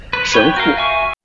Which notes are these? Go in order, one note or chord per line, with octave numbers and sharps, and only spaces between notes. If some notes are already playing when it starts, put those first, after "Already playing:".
B4
B4 C#5 G5
F#4 A#4 F5
E5 G#5 C#6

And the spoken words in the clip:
神户，